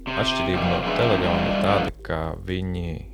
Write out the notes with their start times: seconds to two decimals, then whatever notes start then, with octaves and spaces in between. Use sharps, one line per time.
0.07 C3
0.55 A#2 D#3 F3 G3 A#3
0.84 G#3 B3 D4 B4 E5 A#5
1.01 C#3 E3 C4 G4 A#4 A5
1.21 G#2 G3 F4
1.65 F2 C#3 E3 F5 F#5